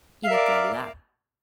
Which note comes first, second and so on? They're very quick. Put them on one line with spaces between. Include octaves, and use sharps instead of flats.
F5 E5 A#4 D5 D6